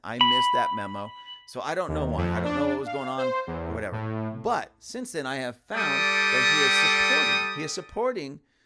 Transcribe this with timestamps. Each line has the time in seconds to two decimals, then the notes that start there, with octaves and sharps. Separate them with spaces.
0.21 B5
1.88 D#2
2.17 F2
2.44 D4
2.86 F5
3.18 C5
3.47 E2
3.92 A2
5.75 G3 A4 D5 G5 D#6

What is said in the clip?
I missed that memo. So I don't know why. I don't know what was going on or whatever. But since then, I have found that he is supporting. He is supporting